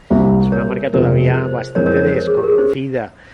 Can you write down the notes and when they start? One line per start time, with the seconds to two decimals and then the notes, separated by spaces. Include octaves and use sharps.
0.10 C2 C3 G3 A#3
0.52 A#4 C#5
0.93 F2 C3 F3 G#3 A#4
1.35 C5
1.75 F2 E3 G#3 C4 A#4 C#5
1.86 A#4 C#5
1.96 A#4 C#5
2.07 C5
2.17 A#4
2.27 G#4
2.38 G4
2.43 A#4
2.48 G#4
2.58 C#4 C5